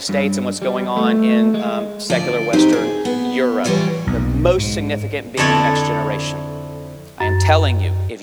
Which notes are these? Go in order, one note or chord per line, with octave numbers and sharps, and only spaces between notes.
G2
G3
A3
G#3
D2 F3 F4 D5
F#3 C4 D#4 G4 C5
G#4
B3
E3 G3 F4 C#5 D5
B1
G#2
F2 D3 E4 A4 C#5 D5
F#2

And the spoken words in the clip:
States and what's going on in um, secular Western Europe. The most significant being the next generation. I am telling you, if